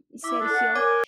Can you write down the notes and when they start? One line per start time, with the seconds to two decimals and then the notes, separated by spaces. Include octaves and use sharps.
0.24 E4 E5 D6
0.40 D4 A4
0.52 F#5
0.75 A#4 C#5 G#5 D6